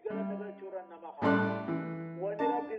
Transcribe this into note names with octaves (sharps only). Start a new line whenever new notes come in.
G3
A2 G3 A3 D5 C6 F#6
E3
D4 A5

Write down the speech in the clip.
قلت تلشورا نما خاص. وني ربي